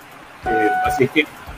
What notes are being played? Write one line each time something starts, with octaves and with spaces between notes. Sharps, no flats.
F#5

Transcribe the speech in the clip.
Eh, así es que